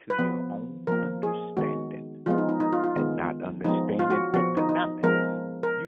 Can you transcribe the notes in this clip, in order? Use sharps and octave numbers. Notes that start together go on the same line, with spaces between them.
B4
F3 B3
F3 A#3 A#4
G#4
D#3 G#3 B3 F#4
F3 G#3 B3 F4
D#4
D#4
D#4
F4
F4
D#3 G#3 B3
F3 G#3 B3 D#4
F4
F#4
F3 B3 F#4
D#4
D#4
F3 G#3 B3 A#4
A#4